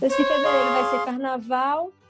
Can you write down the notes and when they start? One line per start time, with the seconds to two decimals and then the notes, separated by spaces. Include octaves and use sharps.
0.11 C5 C#5
0.45 G#4 F5 C6